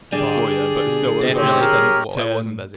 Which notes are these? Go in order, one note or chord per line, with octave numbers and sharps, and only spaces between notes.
D3 G3 G#4 D5
C4 G4 C#5 D#5
G#4 A#4